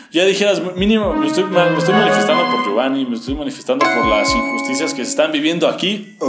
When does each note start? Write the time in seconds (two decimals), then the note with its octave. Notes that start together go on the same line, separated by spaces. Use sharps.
1.11 D#4
1.54 E3 C5
1.89 G#3 C#5 F#5
2.28 B3 C6
3.81 C#4 E4 F#5 C6 C#7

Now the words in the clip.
Ya dijeras, mínimo, me estoy, me estoy manifestando por Giovanni, me estoy manifestando por las injusticias que se están viviendo aquí.